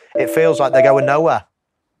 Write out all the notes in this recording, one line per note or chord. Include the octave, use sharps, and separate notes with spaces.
E4 B4 D5
D5
E5
D5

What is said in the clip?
it feels like they're going nowhere.